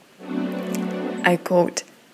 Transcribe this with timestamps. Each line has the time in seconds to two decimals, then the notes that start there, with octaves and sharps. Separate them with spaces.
0.17 F#3 A3 B3 C4 D4 F#4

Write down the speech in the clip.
I quote,